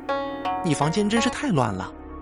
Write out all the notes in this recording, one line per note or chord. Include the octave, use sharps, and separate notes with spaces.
C#4
F#3
A#3
C#4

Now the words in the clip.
：“你房间真是太乱了，